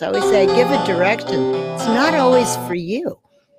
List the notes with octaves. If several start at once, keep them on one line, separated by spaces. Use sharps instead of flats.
F#4
C3 G4
F3 G#4
C#4
B2 D4
C3
E3
A#2 C4
D4
C#4
F3 D#4
D#4
B2 A4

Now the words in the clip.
I always say I give a direction. It's not always for you.